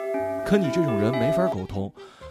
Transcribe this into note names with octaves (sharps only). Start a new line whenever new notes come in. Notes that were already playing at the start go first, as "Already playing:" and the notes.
Already playing: G4 E5
C#4
C#4
E4
G4
C#4 E5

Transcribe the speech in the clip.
跟你这种人没法沟通，